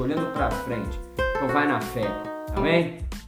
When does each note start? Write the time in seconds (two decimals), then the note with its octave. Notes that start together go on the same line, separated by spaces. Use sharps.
0.17 C4
0.36 C4
0.52 B4
0.72 F4
1.19 C5
1.35 A4
1.49 F#4
2.03 D#4
2.25 D#4
2.57 G3